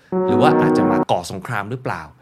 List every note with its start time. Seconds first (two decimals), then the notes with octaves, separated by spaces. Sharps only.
0.12 F#3
0.29 B3
0.46 D#3
0.62 D#3
0.79 F#3